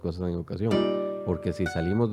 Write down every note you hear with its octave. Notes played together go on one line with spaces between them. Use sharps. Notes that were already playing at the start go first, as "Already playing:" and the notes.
A#2 G3 D#4 D5
F#5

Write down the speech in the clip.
cosas en educación porque si salimos